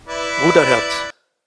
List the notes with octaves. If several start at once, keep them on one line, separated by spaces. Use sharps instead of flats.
E4 B4 D5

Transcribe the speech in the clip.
Bruderherz.